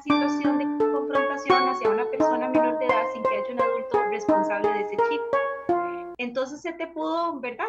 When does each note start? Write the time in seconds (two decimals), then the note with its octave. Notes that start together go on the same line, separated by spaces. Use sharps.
0.10 D4 D6
0.45 D4
0.80 A4
1.15 C#5
1.50 F#4 C#6
1.85 A4
2.20 D#4
2.55 D#4
2.89 C5 C6
3.25 C5
3.59 C5
3.94 G#4
4.29 D#4
4.64 G#4
4.99 A#4
5.33 C#5
5.69 F4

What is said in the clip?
situación de confrontación hacia una persona menor de edad sin que haya un adulto responsable de ese chico. Entonces se te pudo, ¿verdad?